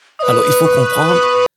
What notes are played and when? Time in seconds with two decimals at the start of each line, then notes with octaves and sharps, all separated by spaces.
0.19 D#5 D#6
0.23 B4
0.65 C#6
1.11 D#6
1.23 C#6